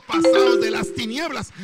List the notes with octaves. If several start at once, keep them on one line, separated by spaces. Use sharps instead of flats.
E4
C5
G4
F4